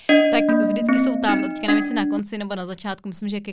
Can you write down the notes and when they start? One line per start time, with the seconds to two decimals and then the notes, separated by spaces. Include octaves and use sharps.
0.09 D4 D#5
0.49 A#3
0.89 C4
1.29 D#4
1.69 D4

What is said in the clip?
tak vždycky jsou tam, teďka nevím, jestli na konci nebo na začátku, myslím, že ke